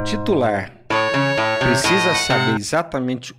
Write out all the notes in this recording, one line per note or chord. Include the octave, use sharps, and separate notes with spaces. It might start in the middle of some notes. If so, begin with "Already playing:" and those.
Already playing: G#2
A2 C#5
C#3
A2
C3
A2 D#5
F#5
C3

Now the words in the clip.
titular precisa saber exatamente